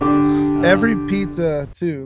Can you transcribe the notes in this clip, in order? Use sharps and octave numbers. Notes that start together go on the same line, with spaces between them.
D3 D4 G4 D6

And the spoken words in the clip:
Uh, every pizza too.